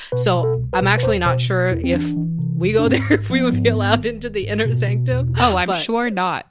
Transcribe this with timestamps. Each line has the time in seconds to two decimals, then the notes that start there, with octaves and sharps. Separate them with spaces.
0.12 B2 B4
0.36 B2
0.43 A4
0.58 C2
0.73 B4
0.81 B2
0.98 B4
1.03 E2 C5
1.26 B2 C5
1.48 B2
1.71 E2 E4
1.84 C4
1.94 E3 D4
2.16 E3
2.39 C3
2.62 E2
2.79 D4
2.85 G#2 C4
3.08 A1
3.30 F3 B3
3.53 G#2
3.75 G#1
3.97 G#1
4.20 G#1
4.42 G#2
4.65 B2
4.88 B2
5.11 E2
5.33 E2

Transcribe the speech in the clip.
So I'm actually not sure if we go there if we would be allowed into the inner sanctum. Oh, I'm but, sure not.